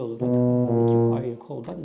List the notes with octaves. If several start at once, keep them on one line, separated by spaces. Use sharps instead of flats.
B2
A#2